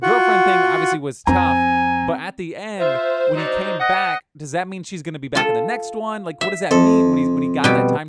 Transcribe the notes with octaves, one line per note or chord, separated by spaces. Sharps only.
F4 F#4 F#5
F2 C4 G#5 A#5
F4 C5 E5
F#3 D4 D#4
D#5 F#5
F4 A4
E5
F2 A4
B2 G3